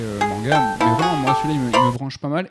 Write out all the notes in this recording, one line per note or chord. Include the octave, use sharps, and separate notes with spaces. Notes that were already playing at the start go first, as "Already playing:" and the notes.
G#4
A4 G5
F3 E4 A4
F#4 G#4
G4 A4
C5 D5 A#5 B5